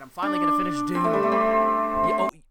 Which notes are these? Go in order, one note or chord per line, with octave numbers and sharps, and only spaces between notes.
D4
C4
A3
G3
A3
C4
C4